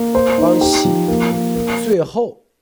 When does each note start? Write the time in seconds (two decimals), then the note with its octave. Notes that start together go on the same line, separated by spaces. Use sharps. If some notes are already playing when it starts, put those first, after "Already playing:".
Already playing: A#3
0.15 C5
0.38 D#4
0.61 G4
0.85 F3
1.08 A#3
1.32 A#3
1.55 A#3